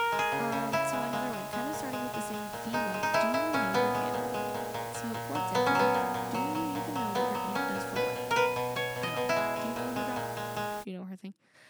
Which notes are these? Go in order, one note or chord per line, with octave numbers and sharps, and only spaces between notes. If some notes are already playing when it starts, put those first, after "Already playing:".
Already playing: A#4
G#3
G#4
C#3
C#3
C#3 E4
G#3
G#3
G#3
G#3
A#2
G#3
G#3
G#3
A#2
G#3 D#4
G#3
D#4
G#3 E4
A#2 E4
A#2 C#4
A#2 B3
G#3
A#2
G#3
A#2
A#2
A#2
A#2
F#3
A#2 B3
C#4
F#3 B3
A#2
A#2
F#3
F#3
A#2
F#3
A#2 B3
F#3
A#2 C#4
A#2
B2 B4
B2
A#4
B2 B4
B2
B2 C#5
B2
D#5
B2
E4
G#3
G#3
A#2
G#3
A#2
G#3
G#3